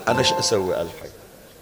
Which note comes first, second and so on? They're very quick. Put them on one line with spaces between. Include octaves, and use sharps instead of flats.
A5 C5 F5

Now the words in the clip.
أنا إيش أسوي الحين؟